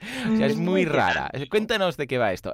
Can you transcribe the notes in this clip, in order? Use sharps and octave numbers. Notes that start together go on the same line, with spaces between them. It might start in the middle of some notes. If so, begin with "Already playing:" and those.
A3